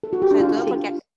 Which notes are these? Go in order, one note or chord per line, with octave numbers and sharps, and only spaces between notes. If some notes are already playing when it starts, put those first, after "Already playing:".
A4
F#4
G4
D4
F4